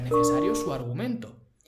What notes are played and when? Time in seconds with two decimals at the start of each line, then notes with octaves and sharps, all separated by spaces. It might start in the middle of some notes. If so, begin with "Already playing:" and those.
0.11 D4 A#4 C#6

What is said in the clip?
necesario su argumento.